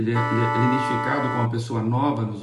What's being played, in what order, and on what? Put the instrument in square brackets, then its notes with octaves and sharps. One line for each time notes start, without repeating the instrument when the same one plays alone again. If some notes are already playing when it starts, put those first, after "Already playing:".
[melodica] D4 A4 B5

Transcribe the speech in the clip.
ele é, ele é identificado como uma pessoa nova nos